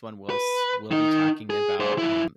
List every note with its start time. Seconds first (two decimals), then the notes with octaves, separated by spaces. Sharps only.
0.30 B4
0.91 D#3 D#4
1.50 G#4
1.80 G#4 C5
1.98 F3 E4